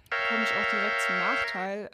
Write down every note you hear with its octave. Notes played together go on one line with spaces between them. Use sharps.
A#4 C#5 E5 F5 G5